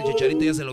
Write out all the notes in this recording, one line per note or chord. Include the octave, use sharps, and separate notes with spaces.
G#4
A4
G4
D#4